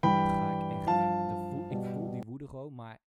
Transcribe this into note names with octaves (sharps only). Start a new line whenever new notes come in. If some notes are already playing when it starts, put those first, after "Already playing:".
G2 E3 G3 G5 B5
G2 F3 F5 A5
B2 G3